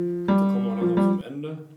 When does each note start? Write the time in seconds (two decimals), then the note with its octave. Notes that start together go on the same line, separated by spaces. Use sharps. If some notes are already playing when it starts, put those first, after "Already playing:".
Already playing: F3
0.28 G3
0.81 F3
0.97 G3